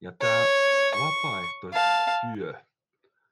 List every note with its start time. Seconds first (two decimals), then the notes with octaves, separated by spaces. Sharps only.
0.21 C#5
0.95 C#6
1.73 F5 A5